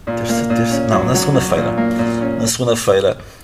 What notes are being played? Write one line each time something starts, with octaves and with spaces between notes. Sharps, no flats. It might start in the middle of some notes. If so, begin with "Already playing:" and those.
A#2
A#3
A#2
C#4
F#3
F#3
F#3
A#2
A#3
A#2
C#4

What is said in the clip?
Terça, terça? Não, na segunda-feira. Na segunda-feira